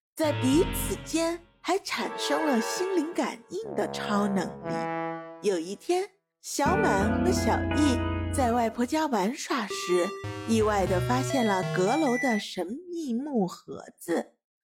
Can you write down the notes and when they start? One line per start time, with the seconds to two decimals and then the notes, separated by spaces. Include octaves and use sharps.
0.24 A2 C#4 A#4
0.53 F1 D#3 G#3 C4
1.98 E4 G4 A4 A#4 C#5
3.64 C#2
4.63 E3
6.66 D#2 G3 B3 D4 G4 A4 A#4
7.00 A#1 F2 F3 G#3 B3 C#4 E4
7.37 G#4
7.71 D#4 G#4 B4
9.70 G4
10.24 G#2
10.61 C#2
10.87 B2
11.30 E5
11.63 D#3
11.87 G5
12.07 B6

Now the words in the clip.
在彼此间还产生了心灵感应的超能力。有一天，小满和小易在外婆家玩耍时。意外地发现了阁楼的神秘木盒子，